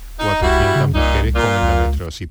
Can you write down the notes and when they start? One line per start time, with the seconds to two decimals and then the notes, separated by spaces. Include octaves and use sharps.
0.19 D#4
0.42 C2 G3 E4 F#4
0.75 C#3
0.94 C2 A#2 D#4
1.35 A#2 F4
1.62 C#2